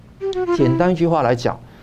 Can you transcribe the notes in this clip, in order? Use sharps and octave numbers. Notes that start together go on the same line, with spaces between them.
G4
F#4
F4
E4